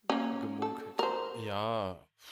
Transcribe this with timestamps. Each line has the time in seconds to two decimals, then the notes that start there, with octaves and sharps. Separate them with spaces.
0.10 A#3 C#4
0.62 A4
0.99 A#4 C5